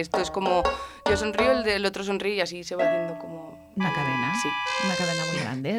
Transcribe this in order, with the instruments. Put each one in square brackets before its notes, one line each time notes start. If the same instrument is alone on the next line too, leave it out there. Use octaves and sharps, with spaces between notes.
[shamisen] D#3
C4
C#5
D4
A3
[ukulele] D4 C#5 E5
[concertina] G#5 B5 D6
[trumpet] C5